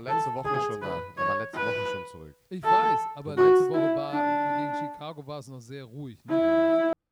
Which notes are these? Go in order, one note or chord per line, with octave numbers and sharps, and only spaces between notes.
A4
G#4
B4
C#5
B4
A4
F#4
E4
D4
E4